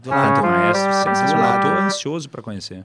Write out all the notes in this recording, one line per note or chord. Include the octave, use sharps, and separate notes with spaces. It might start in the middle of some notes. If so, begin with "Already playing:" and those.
C#3 C#4
F3 F4
G3 G4
G3 G4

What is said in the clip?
do lado. Tanto maestro, sensacional. Estou ansioso para conhecer.